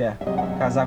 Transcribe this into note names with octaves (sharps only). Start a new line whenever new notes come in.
E5
E2 C3 F#3 D#5
F#5
E5
E5